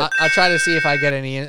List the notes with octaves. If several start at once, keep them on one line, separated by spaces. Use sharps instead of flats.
F#6 G6 A#6 C#7 E7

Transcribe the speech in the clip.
I, I'll try to see if I get any.